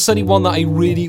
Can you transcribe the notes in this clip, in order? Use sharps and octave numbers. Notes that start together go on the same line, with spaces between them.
G2
G2
A#2